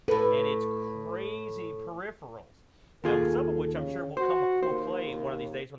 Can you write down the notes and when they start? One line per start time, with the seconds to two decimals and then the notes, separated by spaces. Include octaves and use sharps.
0.08 A2 A4 B4
3.04 D#2 F4 G#4 A4
3.75 C#3
4.17 F#4 C5
4.63 D#2 C5